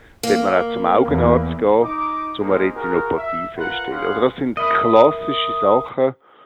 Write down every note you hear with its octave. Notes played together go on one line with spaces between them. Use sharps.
A#3
E2
D#4 D6
A#3 C4 D#4 G#4 A#4 C5
F4 F#4 G#4 A#4
E5
F4 A#4 B4 F#5
C#4 G#4 B4 F5 F#5 C6
A#4 D#5 E5 B5 D#6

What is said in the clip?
sollte man auch zum Augenarzt gehen, um eine Retinopathie festzustellen. Oder das sind klassische Sachen.